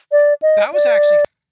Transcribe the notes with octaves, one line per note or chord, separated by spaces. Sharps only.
D5
D#5
D5